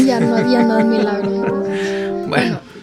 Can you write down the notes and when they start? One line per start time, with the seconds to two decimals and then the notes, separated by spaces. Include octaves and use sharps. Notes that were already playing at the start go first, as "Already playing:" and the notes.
Already playing: G3
0.19 D4
1.06 A3
1.18 A#3
1.34 A#3
1.50 C#4
1.59 E4
1.67 D4
1.84 E4
2.06 F4
2.27 A4
2.34 G4
2.42 F4